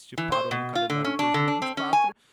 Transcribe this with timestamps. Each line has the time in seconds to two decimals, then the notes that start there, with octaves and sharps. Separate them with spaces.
0.18 E3
0.32 C5
0.51 B2
0.75 F4
0.90 D3
1.04 C#4
1.19 D4
1.34 D3
1.48 D4
1.62 C4
1.77 C#4
1.93 G#5